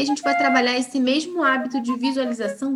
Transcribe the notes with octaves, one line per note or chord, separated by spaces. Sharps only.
G#5
F5
D#5
D#5
G#5
C6
A#5
D#5
C#5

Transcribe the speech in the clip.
a gente vai trabalhar esse mesmo hábito de visualização